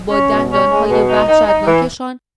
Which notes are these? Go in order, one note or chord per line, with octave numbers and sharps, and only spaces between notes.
C#4
B2
C#4
G#3
B2
D#4
D#4
D#4
E3